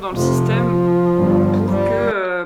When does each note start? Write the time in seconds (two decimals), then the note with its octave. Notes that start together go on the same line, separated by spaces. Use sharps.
0.14 F1 F2 C3 F3
1.18 G1 G2
1.69 G3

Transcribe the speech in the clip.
dans le système pour que euh,